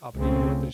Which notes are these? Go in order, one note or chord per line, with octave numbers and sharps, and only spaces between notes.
C#2 C#3 A3 C4